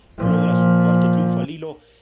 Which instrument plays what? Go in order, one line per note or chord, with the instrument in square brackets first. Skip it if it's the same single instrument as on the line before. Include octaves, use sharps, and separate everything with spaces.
[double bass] A#2 F3